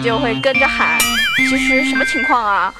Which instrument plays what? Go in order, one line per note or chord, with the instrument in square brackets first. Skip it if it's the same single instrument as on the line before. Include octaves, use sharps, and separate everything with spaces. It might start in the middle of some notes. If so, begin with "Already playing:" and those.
Already playing: [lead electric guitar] C3
[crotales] G7
F7
[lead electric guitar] A#3 [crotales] D7
[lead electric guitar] C4 [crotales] C7
[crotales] C7
G6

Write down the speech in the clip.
就会跟着喊，其实什么情况啊？